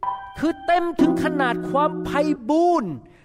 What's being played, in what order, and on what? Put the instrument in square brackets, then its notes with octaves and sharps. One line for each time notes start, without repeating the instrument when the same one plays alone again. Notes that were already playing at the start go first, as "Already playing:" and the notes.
[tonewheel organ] G5 [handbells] B5
[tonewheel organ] F3 D#4 F#4 [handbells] C4 E4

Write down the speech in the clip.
คือเต็มถึงขนาดความไพ่บูรณ์